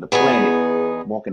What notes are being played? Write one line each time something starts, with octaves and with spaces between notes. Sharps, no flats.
E2 B3 D#4 G#4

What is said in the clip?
the planet, walking